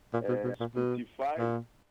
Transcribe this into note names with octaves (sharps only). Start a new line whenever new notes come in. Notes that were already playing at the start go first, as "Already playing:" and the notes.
A#2
B2
B2
A#2
B2
A#2